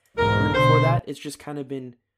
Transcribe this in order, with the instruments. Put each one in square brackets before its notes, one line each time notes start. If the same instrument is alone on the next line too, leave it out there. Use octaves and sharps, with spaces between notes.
[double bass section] B1 E2 G#2 [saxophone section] A#4
[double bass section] B2 D3 [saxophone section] C5